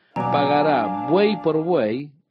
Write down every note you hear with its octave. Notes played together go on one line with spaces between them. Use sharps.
B2 F#3 D4 D5 F5 G#5 A#5 D6